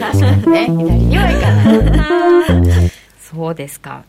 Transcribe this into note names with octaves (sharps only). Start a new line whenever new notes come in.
G2
E4
E3
A#1
G#2
A3
G#1
F4
F2